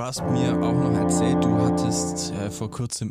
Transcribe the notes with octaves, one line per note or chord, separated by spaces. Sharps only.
F2 D3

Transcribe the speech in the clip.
hast mir auch noch erzählt, du hattest äh, vor kurzem